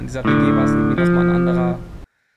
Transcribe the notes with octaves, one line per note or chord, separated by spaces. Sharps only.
A2 D3
F3